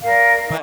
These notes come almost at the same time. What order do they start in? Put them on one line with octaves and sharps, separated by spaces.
F5 A#4 D5